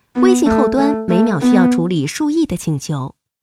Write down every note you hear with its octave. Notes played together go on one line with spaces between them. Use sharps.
B3
A3
A3
A3
B3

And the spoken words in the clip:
微信后端每秒需要处理数亿的请求。